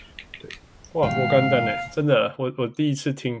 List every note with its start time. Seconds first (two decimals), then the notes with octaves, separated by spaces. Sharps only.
1.03 D#2 G#2 B2 A3 F5 G5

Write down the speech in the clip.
对，哇，我干单呢，真的，我我第一次听。